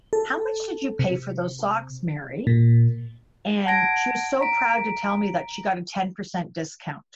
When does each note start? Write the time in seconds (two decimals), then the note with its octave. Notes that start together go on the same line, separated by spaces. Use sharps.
0.13 A4
0.99 C3
2.47 A#2
3.66 F#5 A5 G#6 A#6 D7
4.41 A#5 B6 D7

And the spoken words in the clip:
How much did you pay for those socks, Mary? And she was so proud to tell me that she got a 10% discount.